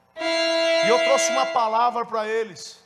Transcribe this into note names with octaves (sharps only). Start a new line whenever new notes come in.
E4 F5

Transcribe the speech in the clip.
e eu trouxe uma palavra para eles.